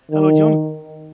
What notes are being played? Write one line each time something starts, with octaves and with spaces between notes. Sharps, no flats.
D#3